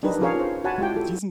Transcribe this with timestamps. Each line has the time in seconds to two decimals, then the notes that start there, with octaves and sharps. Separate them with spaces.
0.03 D4 D#4 G4 A#4 B4 D#5
0.21 C#4 F4 G#4 A#4 C#5 F5
0.39 C5
0.64 F#4 C#5 F#5 G#5 A5 B5
0.78 G#3 E4 F4 G4 G5
0.96 A4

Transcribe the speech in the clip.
diesen, diesen